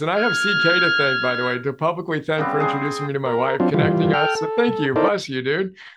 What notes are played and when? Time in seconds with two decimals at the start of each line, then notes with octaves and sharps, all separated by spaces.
0.18 F6 G#6
2.38 C#3 G3 B3 C4
2.60 G#4 C5 C6
3.26 A#4
3.60 F#3 C4 D4 F4
3.74 E3 G3 F4
4.14 A4 G5 F6
4.35 A4
4.96 D#4 E4 A4 A#4 C5 D5